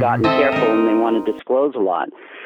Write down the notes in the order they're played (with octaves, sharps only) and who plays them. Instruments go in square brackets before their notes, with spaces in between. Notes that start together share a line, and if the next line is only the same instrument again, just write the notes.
[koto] C4 A4 C5 D#5 E5
D#4 A#4